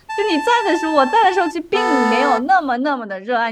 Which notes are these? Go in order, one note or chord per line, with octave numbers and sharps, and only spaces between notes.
A5
B3 A4